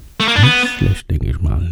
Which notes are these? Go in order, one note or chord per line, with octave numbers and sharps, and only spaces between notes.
A3
A#3
D4
B3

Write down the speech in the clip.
nicht schlecht, denke ich mal.